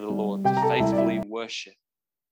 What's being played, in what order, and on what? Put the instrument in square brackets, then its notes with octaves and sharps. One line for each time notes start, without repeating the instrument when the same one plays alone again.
[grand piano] G3
C3 G4 G5
A#5
A4 A5
C2 E4 E5
D5
E4 E5